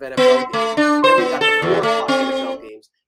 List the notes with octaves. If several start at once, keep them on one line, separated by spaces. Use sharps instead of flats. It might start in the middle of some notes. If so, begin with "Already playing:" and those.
B3
A3
D4
C5
B3
A4
E2
A3
C4